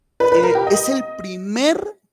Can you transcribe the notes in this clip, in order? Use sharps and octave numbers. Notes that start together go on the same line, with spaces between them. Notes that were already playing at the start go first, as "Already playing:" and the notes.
B4
B4
A#4
G4
D#5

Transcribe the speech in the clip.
eh, es el primer